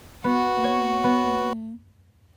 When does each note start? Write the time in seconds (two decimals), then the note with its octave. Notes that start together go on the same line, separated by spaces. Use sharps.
0.24 B3 F#4
0.64 C#5
1.04 B3